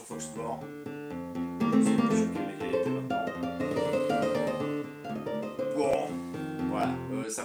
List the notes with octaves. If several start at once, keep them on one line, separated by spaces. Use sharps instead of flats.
D#2
D#2
D3
D3
F2
F2
D#3 G3 A#3
A3 C4
D#3 A3 C4
G3 A#3
F2 F3 A3
D#3 D4 F4
F2 F4 A4
A4 C5
C3 A4 C5
F2 D5 F5
C5 D#5
F2
D5 F5
D3 C5 D#5
D#5
A#4 D5
D3
C5 D#5
D#2 D5 F5
C5 D#5
D#2 A#4 D5
C5 D#5
D3
D3
D2 F5
D#5
A#4 D5
D2
C5 D#5
D3 C5 D#5
D3
F2
D#3
F2
C3